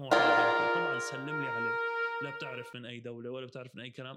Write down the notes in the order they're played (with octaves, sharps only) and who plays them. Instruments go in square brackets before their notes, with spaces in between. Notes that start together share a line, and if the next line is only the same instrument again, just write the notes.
[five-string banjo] F4 G#4 D5 [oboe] A#4
[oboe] A#4